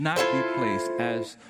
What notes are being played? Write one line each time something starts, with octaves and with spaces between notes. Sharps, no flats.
E4 F4 A4 C5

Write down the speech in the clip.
not be placed as